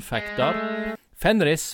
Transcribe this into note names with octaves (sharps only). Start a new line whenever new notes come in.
G#3
A3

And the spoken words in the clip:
fact der. Fenris,